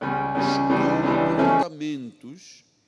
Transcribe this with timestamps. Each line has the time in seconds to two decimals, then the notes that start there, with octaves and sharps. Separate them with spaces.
0.01 C#2 C#3 G3 C#4
0.35 C#2 C#3 G3 C#4
0.70 C#2 C#3 E3 G3 D4
1.03 C#2 C#3 E3 G3 D4
1.38 C#3 F3 A3 C#4